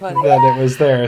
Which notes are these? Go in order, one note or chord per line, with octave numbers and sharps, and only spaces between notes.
B5
C#5
F#5
A#5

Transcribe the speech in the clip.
that it was there.